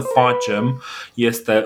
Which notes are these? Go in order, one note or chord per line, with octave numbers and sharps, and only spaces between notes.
C5
A#4
A5
B4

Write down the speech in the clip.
facem este